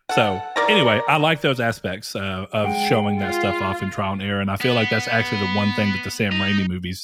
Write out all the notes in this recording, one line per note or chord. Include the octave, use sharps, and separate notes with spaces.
A4 F#5
A#4 D5 A#5
G#3 F#5 G5 D7
F4
B3
D#4